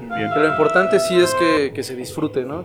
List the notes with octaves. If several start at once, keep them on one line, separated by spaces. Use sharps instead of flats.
F5
E5
C5